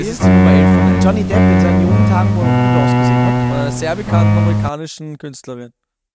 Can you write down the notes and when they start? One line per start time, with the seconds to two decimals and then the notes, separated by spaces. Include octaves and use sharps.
0.21 F#2
1.32 F#2
1.86 G#2
2.42 B2
4.07 G#2